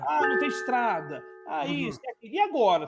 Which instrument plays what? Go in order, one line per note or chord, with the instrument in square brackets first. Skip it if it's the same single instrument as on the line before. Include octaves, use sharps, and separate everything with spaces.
[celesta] F#4 A4 G#5 D#6 G6 A6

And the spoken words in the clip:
Ah, não tem estrada. Ah, uhum. isso. E agora?